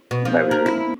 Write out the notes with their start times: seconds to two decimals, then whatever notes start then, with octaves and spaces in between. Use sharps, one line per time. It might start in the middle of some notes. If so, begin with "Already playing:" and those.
0.11 B2
0.25 F3
0.51 A#4
0.66 E4